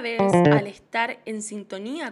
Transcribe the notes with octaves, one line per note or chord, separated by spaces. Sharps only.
G3
F3
D3